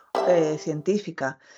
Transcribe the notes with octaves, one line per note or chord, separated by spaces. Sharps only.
G3 C#5 E5